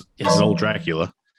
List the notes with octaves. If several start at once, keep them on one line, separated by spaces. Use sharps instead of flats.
E3 F#3 B4 D#5 A5 C#6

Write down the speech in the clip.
Yes. he's an old Dracula.